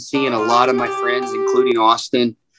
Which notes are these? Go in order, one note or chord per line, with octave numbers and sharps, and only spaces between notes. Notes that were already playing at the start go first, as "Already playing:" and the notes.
D4
D#4
F4
G4
G#4
G4
G4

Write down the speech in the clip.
Seeing a lot of my friends, including Austin,